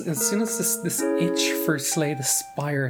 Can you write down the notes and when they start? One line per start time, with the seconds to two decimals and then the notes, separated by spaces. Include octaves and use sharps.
0.17 A3 A#4
0.98 C#4 E4 G#4 C#5
1.92 G5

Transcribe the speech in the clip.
as soon as this this itch for Slay the Spire